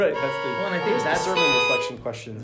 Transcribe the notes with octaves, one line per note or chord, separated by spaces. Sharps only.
C#4 A#4 C#5 B5
B3 F#4 A4
G#4 B4 D#6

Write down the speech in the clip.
Right? That's the Well, and I think that's- the sermon reflection questions.